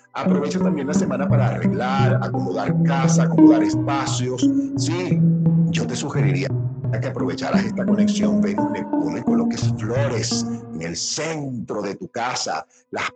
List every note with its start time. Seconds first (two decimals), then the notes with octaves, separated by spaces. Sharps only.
0.26 F#3
0.61 F#3
0.96 G3
1.30 B2
1.65 G3
1.99 B2
2.34 C4
2.69 E3
3.04 E3
3.38 D#4
3.73 B2
4.07 B2
4.42 C#4
4.77 B2
5.11 E3
5.46 E3
5.81 A#3
6.15 C#3
6.50 B2
6.84 B2
7.19 C4
7.54 G3
7.88 G#3
8.23 G#3
8.58 D4
8.93 D4
9.27 A#3
9.62 A#2
9.97 A#2
10.31 A#3